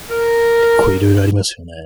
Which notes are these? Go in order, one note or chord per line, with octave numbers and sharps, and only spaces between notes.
A#4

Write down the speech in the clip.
結構いろいろありますよね。